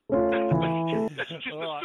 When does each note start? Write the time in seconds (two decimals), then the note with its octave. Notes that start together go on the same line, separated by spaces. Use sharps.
0.09 A3 C#4 F4
0.51 E3
0.92 A3